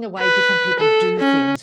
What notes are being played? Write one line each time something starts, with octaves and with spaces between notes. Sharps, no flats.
B4
A4
C#4